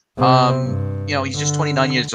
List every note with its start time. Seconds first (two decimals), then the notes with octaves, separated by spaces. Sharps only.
0.17 C3 C4
0.63 G2
1.34 D3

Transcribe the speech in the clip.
Um, You know, he's just 29 years